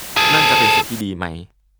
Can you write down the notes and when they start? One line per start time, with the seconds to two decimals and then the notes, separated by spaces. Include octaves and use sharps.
0.17 G#4 A4